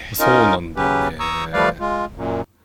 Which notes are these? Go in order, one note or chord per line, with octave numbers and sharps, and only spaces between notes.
C#4 D#4 F4 A#4 D#5
C#3 F#3 C#4 G4 B4
A#5 C#6 D#6 E6
F3 G3 A3 B4 D5 F5
G#3 F4
F#2 A#2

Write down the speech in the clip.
そうなんだよね